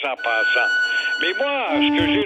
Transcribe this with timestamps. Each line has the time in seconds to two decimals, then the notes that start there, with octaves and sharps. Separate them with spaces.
0.23 F#6
1.69 D4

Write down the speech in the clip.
en passant. Mais moi, ce que j'ai